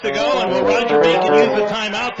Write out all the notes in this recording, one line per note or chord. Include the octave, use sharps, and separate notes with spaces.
C#3
D4
F#3
C3
G2
A#3
D3
E3
F#3
D3
C3
G#3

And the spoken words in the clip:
to go, and will Roger Bacon use the timeout?